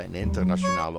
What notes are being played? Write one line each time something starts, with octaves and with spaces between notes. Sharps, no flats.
D#2 F#3 G3
F#3
C#5